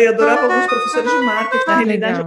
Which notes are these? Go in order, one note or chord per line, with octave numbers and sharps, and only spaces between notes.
D4
D5
F#4
D#6
D#4
B4
B5
C#6
C5
E4